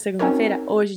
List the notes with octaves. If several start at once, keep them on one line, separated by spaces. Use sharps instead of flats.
C4 C#4 D#4 F#4 A#4 C#5